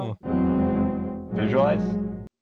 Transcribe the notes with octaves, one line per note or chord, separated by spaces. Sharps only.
F1 E2 F#3 G#3 C4
A#1 G#2 F#3 G#3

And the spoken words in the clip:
know. Visualize?